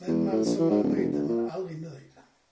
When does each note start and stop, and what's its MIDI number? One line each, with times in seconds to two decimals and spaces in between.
0.08 0.26 40
0.32 0.44 45
0.45 0.54 34
0.59 0.70 52
0.70 0.80 44
0.83 0.93 26
0.96 1.09 29
1.12 1.26 38
1.28 1.45 46